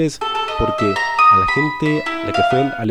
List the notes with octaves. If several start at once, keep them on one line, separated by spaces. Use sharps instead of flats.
A4
A4
D#5
E5
A#5
D#6
B5
E5
E4
F5
B3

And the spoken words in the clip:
es porque a la gente, la que fue al